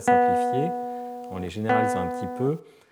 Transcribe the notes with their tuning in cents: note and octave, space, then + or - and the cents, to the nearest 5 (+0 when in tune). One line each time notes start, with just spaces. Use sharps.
B3 -15
B3 +10